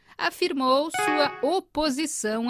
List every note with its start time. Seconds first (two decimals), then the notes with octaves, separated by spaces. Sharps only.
0.94 F#5
0.99 G#4
1.03 G#5
1.08 F#4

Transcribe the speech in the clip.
afirmou sua oposição